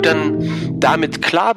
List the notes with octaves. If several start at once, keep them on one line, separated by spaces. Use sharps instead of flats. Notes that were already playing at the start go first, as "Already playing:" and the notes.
Already playing: A2 A3 F#4 G4
A2 D#4
E3
C2
A3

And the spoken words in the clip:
dann damit klar